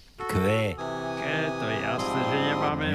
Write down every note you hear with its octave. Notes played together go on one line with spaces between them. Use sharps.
F#4 A4
C3 E3 G#5 D#6
G#2 F3 G3 C4 C6 D#6